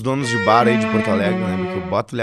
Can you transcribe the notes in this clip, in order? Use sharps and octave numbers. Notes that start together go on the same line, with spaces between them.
A#4
A3
F#3